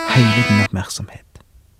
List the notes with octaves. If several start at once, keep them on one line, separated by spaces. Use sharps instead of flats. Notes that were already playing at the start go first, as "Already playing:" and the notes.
Already playing: E4
A3
B3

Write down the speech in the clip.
hele din oppmerksomhet.